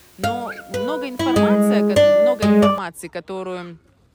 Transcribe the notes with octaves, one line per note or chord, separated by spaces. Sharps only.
F5
B4
E4
G#3
D4
G#3
D5